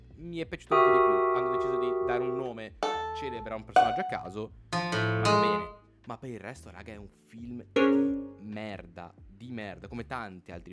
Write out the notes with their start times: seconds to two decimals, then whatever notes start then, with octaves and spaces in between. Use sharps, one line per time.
0.71 F#4 G4 A#4 E5 G5 D#6
2.83 A4
3.76 F#5
4.73 F3
4.92 A2
5.25 G#3
7.76 C#4 D4 G#4 A#4 C5 C#5